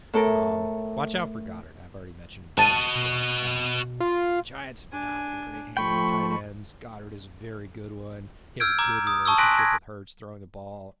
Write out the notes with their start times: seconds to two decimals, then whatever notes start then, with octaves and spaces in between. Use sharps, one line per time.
0.13 A2 A4 A#4
2.58 G#1 F#4 D#5 A5 D#7
2.95 B2
4.00 F4
4.92 D4 G#5
5.77 F3 A3 G5 B5 C#6
8.60 E6 F6 G6 G#6 D7
8.79 A#5 D6 G#6
9.07 D#6
9.26 A5 C#6 D#6 E6
9.38 G#5 C6 F#6 A#6 B6 D7
9.58 G#6 A#6